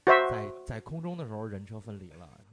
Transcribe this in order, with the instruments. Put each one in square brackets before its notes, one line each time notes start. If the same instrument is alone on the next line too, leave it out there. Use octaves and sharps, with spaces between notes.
[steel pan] F#4 C5 E5